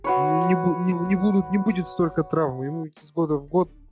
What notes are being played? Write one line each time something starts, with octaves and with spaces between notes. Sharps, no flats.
F#4 B4 C#5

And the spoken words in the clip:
не, не, не, будут, не будет столько травм. Ему из года в год